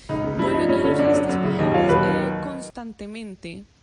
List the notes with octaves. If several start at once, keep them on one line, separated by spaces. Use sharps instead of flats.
C#2 D#4
C#3
G2 E4
F3 D#4
G2 C#4
D3 C#4
F#2 D4
F#3
F#2
C#3
D#2 D#4
F#3 F4
D#2 B4
D#3